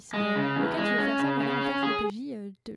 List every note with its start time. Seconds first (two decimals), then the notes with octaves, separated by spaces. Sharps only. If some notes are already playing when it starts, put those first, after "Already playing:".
0.14 G#3
0.36 C#3
0.56 E2
0.77 G#3
0.98 C#4
1.19 C#3
1.40 C#3
1.61 C#4
1.83 G#4